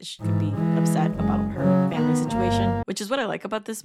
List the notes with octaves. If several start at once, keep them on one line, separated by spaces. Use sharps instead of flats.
G#2 E3
E3 G#3
F#1 G#3
C#3 F#3
D#3 B3
G1 A#3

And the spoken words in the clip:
She could be upset about her family situation, which is what I like about this